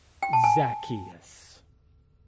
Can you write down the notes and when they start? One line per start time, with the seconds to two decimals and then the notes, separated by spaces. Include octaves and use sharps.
0.23 G5
0.33 A5
0.44 G#5